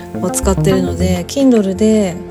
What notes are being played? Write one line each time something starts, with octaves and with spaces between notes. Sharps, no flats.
A2
C4
C#2
D#3
C4
F2
F2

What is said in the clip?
を使ってるので Kindle で、